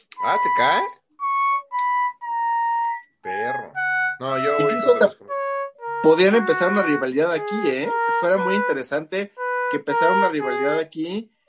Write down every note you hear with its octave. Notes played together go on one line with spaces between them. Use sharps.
B5
C#6
B5
A#5
G#5
F#5
E5
C#5
A#4
F#4
G#4
A#4
B4
B4
A#4
G#4